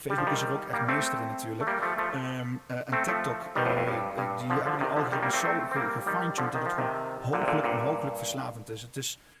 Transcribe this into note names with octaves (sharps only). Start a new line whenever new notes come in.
G3
F3
D#3 G3
G3 A#3
A3 C4
A3
G3 A#3
F3 A3
F3 A3
A3 C4
F3 A3
D#3 G3
F2 A2
F2
G2
G2
D3 F3
D3 F3
C3 D#3
D3 F3
D#3 G3
G3 A#3
A3 C4
A3 C4
C4
G3 A#3
D#3 G3
D3 F3
D#3
F3
C3 D#3
A#2 D3
C3
A#2 D3
G2 A#2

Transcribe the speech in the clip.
Facebook is er ook echt meester in natuurlijk. Eh, en TikTok, eh, die hebben die algoritmes zo ge- gefine-tuned dat het gewoon hooglijk en hooglijk verslavend is. Het is